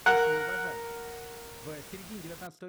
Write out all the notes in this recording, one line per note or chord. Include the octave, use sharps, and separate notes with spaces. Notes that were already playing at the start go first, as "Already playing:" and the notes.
A#4 F#5